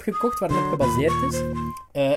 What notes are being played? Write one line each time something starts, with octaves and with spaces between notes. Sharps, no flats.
D#6
D3 F3 F#3 C6
D#2 A#2 B5
C#6
C5
C6